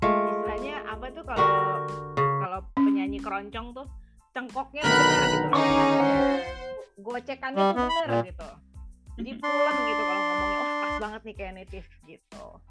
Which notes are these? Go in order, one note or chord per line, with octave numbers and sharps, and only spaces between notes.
G#3 A3 F4
D3 F#4 G4 A#4
C#3
C#4
B1 D3 D#3 B3 A#4 B5 F#6
C#4 D#4 G#4 C#6 D6
C5 F#5
G3
B3
B5
A#2
D4 C6